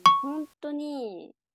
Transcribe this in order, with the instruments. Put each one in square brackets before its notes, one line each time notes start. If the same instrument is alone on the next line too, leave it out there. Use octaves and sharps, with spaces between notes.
[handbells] C#6